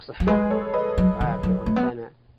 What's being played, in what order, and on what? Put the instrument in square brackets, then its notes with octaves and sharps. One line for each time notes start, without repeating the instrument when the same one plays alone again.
[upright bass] F#3
[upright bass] G#3 [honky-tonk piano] G#4 B4
[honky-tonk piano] A4 C#5
B4 D#5
[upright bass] F#3
D#3
F#3
A3
B3